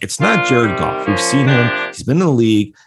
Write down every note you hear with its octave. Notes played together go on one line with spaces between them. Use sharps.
F3 A#3 D4 F4
C3 D#3 G3
F3 A#3 C#4
C3 F3 A#3 D4 G4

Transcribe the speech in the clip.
It's not Jared Goff. We've seen him. He's been in the league.